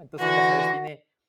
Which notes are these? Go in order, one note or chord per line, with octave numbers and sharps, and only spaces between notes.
D3 E3 F#4 A#6